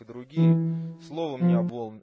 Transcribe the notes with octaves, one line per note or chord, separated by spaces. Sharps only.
E3
F3